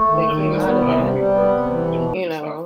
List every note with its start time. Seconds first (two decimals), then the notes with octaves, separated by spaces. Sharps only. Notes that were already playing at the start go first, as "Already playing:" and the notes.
Already playing: A3
0.09 D#3
0.27 D#3
0.44 G3
0.63 B3
0.80 C3
0.98 G3
1.16 G3
1.34 B3
1.51 C3
1.70 E3
1.87 B2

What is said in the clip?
that I came out of that. of didn't really You start know.